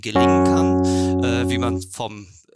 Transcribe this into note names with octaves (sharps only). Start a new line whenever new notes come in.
F#2 C#4 F#4